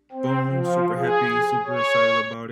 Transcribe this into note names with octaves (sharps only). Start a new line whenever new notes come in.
C4
F3
G#4
C#5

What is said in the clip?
boom, super happy, super excited about